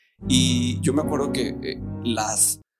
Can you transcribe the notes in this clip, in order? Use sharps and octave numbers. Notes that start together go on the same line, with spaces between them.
G1 G2 E3 G3
C#2 B2 G3 A#3 C#4
G1 G2 D#3